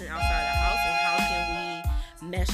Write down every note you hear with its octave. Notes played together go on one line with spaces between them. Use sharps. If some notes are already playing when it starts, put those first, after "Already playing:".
F5 G#5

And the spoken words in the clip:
and outside of the house and how can we mesh